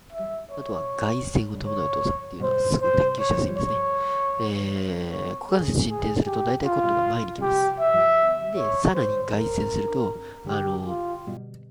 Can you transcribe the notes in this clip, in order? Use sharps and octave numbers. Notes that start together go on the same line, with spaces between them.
E5
C#5
C#5
C5
C5
C#5
C#5
C#5
G#4
G#4
G4
F4
G4
E5
C#5
C5
A#4
G4
F4